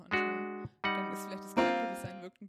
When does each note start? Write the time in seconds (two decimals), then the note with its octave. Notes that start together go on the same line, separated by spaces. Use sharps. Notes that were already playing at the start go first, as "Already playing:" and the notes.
0.11 G#3 D4 F#4
0.84 G3 D#4 F#5
1.57 A#3 C4 F4